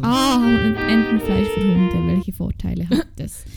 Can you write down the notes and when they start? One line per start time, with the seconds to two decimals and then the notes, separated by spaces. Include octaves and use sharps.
0.10 D#4
0.43 A2 G4
0.75 B3 D#4 G4
1.20 A4 A#4
1.79 F4